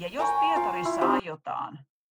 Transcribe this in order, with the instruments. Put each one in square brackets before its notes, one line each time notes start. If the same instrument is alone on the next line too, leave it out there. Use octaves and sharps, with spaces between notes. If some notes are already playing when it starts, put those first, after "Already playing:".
[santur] G5 G#5 A#5 C#6
F4 F5
E4
C4 D#4 F4 G4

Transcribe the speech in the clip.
Ja jos Pietarissa aiotaan,